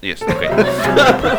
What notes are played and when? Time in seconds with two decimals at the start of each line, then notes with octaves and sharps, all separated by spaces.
0.21 A4
0.29 C5
0.36 C#5
0.43 D#5
0.49 C2 C3 F#3 E5
0.67 C#5
0.84 C2 C3 F#3 G#4
1.01 C5